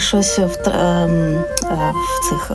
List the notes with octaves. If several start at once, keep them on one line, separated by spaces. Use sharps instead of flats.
F4 D5
A#4
F4
A#4
F4 D5
C5
F4
C5
F4
C5
F4 F5
C5 A#5
F4 C6
C5
F4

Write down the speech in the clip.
щось в ем, е, в цих